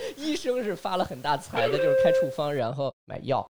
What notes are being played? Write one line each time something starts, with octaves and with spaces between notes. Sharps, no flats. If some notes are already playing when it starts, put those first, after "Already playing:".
A#4
C#5
A4
G4
C5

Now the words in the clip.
医生是发了很大财的，就是开处方然后买药。